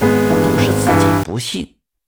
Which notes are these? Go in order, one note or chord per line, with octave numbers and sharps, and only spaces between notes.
G#1 G#3 B3
G2 E3
G#1
G2 E3